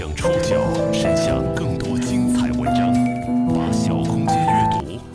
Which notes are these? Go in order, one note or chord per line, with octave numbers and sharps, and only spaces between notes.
E3 C5
A2
C5
E3
D5
A2
E3 E5
C3
E3
C3
B2
B2
B2
B2
B2 F5
B2
B2
B2
E3
A2
E3
A2
E3 G5
A2 A5